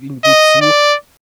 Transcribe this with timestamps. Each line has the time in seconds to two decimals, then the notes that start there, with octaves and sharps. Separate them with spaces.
0.24 D#5
0.62 D5